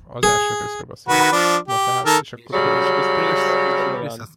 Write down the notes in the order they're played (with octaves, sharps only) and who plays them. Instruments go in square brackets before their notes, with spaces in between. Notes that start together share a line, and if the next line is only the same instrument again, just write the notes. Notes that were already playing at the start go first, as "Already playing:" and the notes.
[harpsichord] G#4
[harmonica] D#3 F#4 B4
F3 D4
G4
D#3 A4 A#4
[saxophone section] C#3 F#3 G3